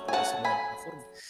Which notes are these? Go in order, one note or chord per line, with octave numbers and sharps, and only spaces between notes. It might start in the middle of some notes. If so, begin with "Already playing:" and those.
Already playing: F#3 A3 C#4
G#5
F#5 A5
G#5 B5